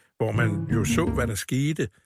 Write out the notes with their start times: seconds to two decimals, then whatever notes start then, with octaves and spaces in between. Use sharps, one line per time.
0.34 G#2 C#3 E3
0.69 D1 D3 A#3
0.90 D#2 A2 A#3
1.07 C#2 G2 A#3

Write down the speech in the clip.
hvor man jo så, hvad der skete,